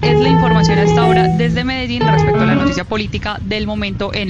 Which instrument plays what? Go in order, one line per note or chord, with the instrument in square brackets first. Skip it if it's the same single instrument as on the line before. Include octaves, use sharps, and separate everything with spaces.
[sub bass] D#3 [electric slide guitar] G#4
[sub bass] E3 [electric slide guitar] A4
[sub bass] E3 [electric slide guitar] A4
[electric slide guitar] G#4
G#4
F#4
[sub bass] D#3 [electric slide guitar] A4
[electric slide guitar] G#4
[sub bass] C#3 [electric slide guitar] A3
[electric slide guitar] C#4
C#4